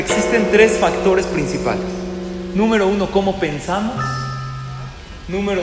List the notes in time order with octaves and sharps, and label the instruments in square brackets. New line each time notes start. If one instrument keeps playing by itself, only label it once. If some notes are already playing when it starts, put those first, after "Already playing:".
[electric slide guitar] F#3 F4 F#4 A4 B4 D#5
[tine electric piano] C3 D#6 E6 A6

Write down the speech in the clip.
existen tres factores principales. Número uno, cómo pensamos. Número